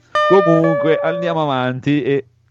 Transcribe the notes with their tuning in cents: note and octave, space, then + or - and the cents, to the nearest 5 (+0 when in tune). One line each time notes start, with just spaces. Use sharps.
D5 +45
D5 -40